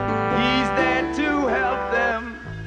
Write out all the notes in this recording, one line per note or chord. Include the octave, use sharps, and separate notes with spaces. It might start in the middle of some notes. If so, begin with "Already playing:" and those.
Already playing: G3 B3
A3
B3
E4
E4
G3 F#4
G4
B4
C5